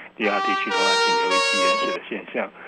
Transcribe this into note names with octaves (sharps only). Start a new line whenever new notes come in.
G4
A#4
C#5